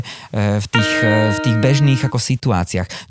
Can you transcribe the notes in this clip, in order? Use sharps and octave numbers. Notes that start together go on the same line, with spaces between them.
D#4 A#4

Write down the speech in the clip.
e, v tých, e, v tých bežných ako situáciách.